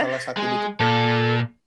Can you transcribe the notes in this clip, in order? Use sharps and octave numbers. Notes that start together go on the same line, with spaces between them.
G#3
A#2 A4